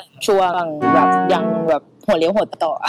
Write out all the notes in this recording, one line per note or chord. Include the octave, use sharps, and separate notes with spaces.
F#3 C#4 F#4 A#4
A3